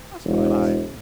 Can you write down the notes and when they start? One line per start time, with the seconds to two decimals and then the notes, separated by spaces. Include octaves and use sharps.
0.25 E1